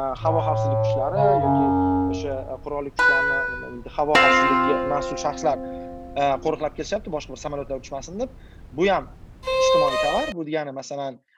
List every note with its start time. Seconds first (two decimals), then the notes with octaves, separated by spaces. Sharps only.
0.16 A2
1.14 C#3
1.40 F#2
2.99 B4
4.15 C4 F4
9.44 C5
9.90 D#5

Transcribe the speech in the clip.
havo xavfsizlik kuchlari yoki o'sha qurolli kuchlarni nima havo xavfsizligiga mas'ul shaxslar qo'riqlab kelishyapti boshqa bir samolyotlar uchmasin deb. Bu ham ijtimoiy tovar bu degani masalan